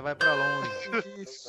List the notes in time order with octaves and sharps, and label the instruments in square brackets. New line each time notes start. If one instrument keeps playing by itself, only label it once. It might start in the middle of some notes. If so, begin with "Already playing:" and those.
[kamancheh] C5 [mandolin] G6